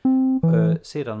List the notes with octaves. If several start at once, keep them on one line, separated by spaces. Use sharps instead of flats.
C4
E3